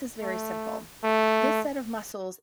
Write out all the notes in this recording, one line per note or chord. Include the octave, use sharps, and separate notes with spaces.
A3
A3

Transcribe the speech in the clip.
this very simple. This set of muscles